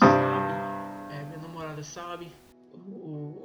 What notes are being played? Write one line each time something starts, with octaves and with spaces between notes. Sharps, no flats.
G2 C3 G3 D#6